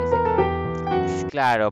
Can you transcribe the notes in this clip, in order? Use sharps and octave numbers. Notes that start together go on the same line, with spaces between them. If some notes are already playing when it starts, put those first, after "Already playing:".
Already playing: E2 B4 B5
E2 A#4 A#5
A4 A5
E2 G4 G5
E2
G5
F#2 F#4 F#5